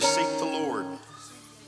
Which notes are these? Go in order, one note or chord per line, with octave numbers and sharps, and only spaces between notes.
D#3 C#4 A#5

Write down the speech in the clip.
seek the Lord